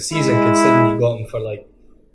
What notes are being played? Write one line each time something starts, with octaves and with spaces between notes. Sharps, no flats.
G#3 E4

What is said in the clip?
season, considering you got him for like